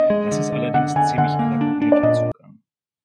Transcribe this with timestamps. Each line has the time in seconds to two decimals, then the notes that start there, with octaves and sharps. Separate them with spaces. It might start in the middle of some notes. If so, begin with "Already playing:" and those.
Already playing: D#5
0.10 G#3
0.32 D3
0.52 D3
0.74 D3 F#5
0.96 D3 G#5
1.18 D3 F#5
1.39 A#3
1.61 D4
1.82 D4
1.92 D5
2.03 A#2 D#5